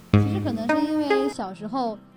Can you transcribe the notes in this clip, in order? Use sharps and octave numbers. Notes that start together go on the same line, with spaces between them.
G#2
D#4
G#4